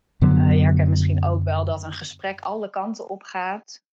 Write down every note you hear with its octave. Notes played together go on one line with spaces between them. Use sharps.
F#2 D3 F#3 B3